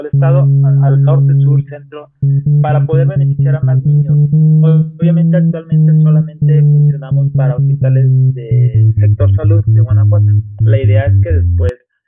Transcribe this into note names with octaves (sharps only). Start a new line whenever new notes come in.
C#3
C#3
D3
C#3
C#3
C#3
C#3
C3
D3
D3
D#3
E3
D#3
D3
C#3
C#3
C#3
C3
B2
A2
G#2
G2
G#2
A2
G#2
A2
G#2
G2
F2